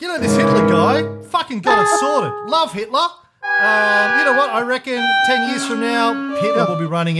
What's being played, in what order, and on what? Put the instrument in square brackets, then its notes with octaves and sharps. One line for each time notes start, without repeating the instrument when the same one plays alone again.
[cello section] G#2 C#3 [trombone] E3 [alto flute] A#4
[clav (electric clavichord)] G#4 A5
[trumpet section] G4 B4 G5 [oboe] G#5
[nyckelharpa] G5
C#4
D5